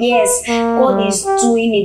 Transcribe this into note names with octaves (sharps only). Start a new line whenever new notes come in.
B4
A#3
G3
G4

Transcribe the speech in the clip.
Yes, God is doing it.